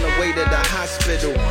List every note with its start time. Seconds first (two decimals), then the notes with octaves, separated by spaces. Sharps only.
0.07 F#4
0.21 D#4
0.36 C#4